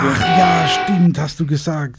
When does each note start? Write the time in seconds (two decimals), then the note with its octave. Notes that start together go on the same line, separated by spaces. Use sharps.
0.21 G4 F#5